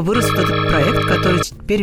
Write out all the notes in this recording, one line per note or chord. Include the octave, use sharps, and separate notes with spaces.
G#2 D#3 G#4 D5 C#6 E6